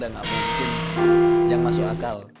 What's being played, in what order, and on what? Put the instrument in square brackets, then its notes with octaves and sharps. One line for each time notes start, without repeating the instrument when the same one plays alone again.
[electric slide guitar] E3 A#4 A#5
[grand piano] F4 G4